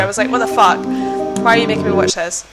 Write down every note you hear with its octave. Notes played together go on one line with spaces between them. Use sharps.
C4
G4
D#4
G3
C4
G4
D#4
G3
D3
F#2
F#3